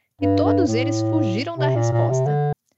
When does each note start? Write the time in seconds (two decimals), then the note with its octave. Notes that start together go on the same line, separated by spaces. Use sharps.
0.21 G2
0.44 G2
0.68 A2
1.58 C3
1.75 A#2
1.92 A#2
2.09 C3
2.26 D3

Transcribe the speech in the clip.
e todos eles fugiram da resposta.